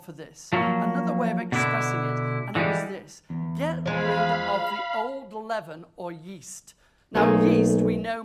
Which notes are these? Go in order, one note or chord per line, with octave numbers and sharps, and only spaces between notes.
F3 F#3 A#3
B2 D3 E4
D3 E3 F3 G3 G#3
E2
F3 G#3 F5 B5
B1 A3 A#3 G#4